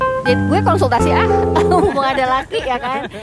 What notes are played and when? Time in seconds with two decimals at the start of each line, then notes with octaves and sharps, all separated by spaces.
0.01 C5 C6
0.26 G2 G#5 G6
0.99 F2 F3 A4
1.27 G#4 B4 G5
1.57 G#4